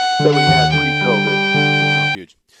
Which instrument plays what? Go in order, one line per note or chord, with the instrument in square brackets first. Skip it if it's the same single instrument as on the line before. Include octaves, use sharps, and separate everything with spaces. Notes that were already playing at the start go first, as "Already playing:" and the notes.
Already playing: [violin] F#5
[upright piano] D3
[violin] F#5
[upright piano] D#2
[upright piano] D3 [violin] G5
[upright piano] G3
G3
D3
D3